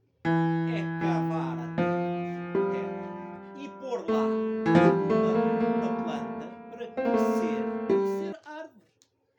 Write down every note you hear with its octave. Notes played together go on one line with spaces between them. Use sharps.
E3
E3
F3
G3
A3
E3
F3
G3
A3
A#3
A#3
C4
A#3
A3
G3